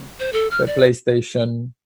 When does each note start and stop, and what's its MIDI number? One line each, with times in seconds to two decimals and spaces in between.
0.20 0.32 72
0.33 0.48 69
0.51 0.61 89
0.67 0.85 74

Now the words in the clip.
pe PlayStation.